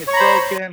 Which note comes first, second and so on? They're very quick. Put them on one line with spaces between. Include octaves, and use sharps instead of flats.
C#5 C#6 A#5 B5 C5